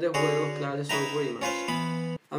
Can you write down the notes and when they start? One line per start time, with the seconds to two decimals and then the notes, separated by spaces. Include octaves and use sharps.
0.14 D3 C#4 F#4 G#4
0.89 D#4 E4 B4 E5 G5 A#5
1.42 C#4 F4 B4 C5
1.68 E3 B3 B5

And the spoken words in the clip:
de juegos, clases, software y más. A